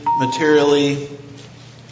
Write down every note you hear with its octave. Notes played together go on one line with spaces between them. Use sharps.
A#5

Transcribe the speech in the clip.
materially,